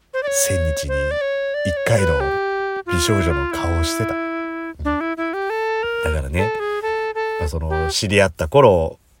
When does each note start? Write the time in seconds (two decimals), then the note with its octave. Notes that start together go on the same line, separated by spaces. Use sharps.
0.14 C5
0.23 D5
0.27 C#5
0.88 C5
1.11 D5
1.21 C#5
1.54 D5
1.77 C#5
1.98 B4
2.20 G4
2.86 F4
3.08 E4
3.30 F4
3.52 E4
4.85 D4
5.01 E4
5.17 E4
5.34 G4
5.50 A4
5.83 A#4
6.38 A4
6.60 G#4
6.82 A4
7.15 A4
7.70 G4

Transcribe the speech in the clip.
千日に一回の美少女の顔をしてた。うん、だからね、まあ、その知り合った頃、